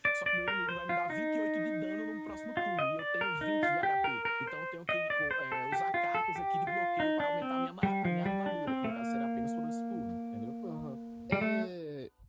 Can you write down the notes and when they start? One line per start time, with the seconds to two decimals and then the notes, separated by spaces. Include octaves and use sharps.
0.05 D5
0.26 D5
0.48 A#4
0.69 C5
0.89 F4
1.10 D#4
2.57 F4
2.79 D#5
2.99 D5
3.21 A#4
3.41 D#4
3.63 F4
3.83 G4
4.04 A#4
4.25 A#4
4.47 C5
4.89 D#5
5.10 D5
5.31 C5
5.52 A4
5.72 G4
5.94 F4
6.14 A4
6.36 G4
6.67 F4
7.00 D#4
7.20 D4
7.42 C4
7.83 G3
8.05 F3
8.26 G3
8.46 D4
8.67 C4
8.84 A3
8.89 A#3
11.32 G3
11.41 A3